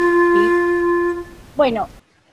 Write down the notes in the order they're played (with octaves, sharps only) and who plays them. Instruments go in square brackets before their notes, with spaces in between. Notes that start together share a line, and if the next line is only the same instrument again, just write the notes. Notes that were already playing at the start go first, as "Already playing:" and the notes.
Already playing: [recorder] F4